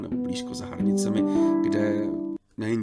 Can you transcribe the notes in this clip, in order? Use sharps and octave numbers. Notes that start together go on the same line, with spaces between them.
B3
G3
D4
E4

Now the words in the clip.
nebo blízko za hranicemi, kde nejen